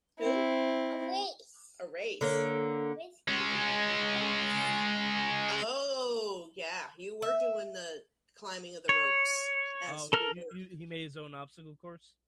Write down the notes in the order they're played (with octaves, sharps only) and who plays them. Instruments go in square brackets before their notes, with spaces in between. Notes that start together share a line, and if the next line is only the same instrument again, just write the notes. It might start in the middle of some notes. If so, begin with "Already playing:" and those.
[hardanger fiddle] C4 E4
[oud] D3 A#3 C#5
[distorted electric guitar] G#3 C#4
[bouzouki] E5
[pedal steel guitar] C#5
A4 A#4 F6